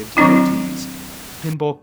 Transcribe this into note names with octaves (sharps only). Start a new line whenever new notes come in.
D#3 F#3 C4 D4 E4